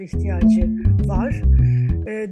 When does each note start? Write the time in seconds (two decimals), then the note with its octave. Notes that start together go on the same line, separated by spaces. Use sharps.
0.13 E2
0.41 A3
0.61 F4
0.85 G2
0.99 C#2
1.15 A#3
1.31 G#2
1.43 C2
1.58 B2
1.89 E2